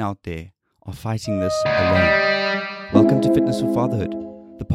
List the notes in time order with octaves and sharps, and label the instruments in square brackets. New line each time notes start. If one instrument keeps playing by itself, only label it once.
[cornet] D#5
[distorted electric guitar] D2
G3
[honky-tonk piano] G#3 C4 E4